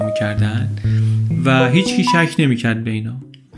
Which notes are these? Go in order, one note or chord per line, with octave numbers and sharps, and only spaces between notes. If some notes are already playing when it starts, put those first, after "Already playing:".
D#5
G#2
A2
E3
B4
B3
B5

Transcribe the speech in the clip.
می‌کردن و هیچکی شک نمی‌کرد به اینا.